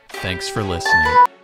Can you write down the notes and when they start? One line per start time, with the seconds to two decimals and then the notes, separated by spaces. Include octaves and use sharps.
0.14 G4
0.85 A5
1.05 B4